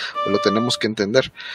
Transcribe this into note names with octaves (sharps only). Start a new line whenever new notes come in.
D5 D6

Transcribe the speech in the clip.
pues, lo tenemos que entender.